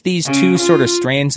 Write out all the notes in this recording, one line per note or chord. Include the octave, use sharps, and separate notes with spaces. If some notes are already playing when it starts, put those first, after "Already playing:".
C#3
F4